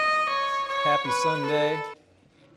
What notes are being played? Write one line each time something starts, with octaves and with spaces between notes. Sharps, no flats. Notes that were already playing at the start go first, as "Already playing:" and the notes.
Already playing: D#5
C#5
C#5
B4
A4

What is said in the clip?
Happy Sunday.